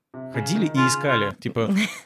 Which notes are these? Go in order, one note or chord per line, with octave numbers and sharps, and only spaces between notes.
C3
C#3
D#3
C#3 F4
F4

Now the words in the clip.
ходили и искали, типа,